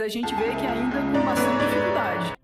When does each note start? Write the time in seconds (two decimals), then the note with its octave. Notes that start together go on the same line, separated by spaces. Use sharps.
0.23 C#2 A5
0.38 G#5
0.46 C#3 G#3
0.54 E5
0.68 C#2
0.91 C#3 G#3
1.14 G#2 D5
1.29 C#5
1.37 E3 B3
1.45 C#5
1.59 G#2 D5
1.71 B4